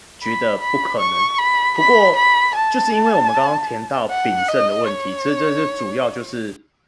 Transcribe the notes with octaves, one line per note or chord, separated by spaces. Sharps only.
B5
B5
C#6
B5
B5
B5
A5
F#5
D#5
C#5